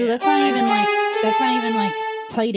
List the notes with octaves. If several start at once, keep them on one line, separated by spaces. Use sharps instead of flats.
G4
G#4
A4